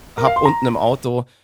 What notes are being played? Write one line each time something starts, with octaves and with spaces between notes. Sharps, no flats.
A#4
F5
C6
A#5